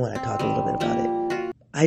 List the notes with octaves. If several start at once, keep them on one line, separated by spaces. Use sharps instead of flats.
C4
D#3 G3
F3 G3 A#3
F4 F#4